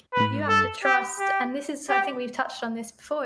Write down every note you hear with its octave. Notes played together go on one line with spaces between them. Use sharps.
B4
A4
G4
G4
G4